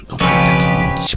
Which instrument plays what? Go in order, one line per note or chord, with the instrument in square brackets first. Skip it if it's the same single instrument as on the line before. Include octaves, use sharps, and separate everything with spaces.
[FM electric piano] B1 C#3 [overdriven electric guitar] F2 [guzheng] C#4 [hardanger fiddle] G4 B4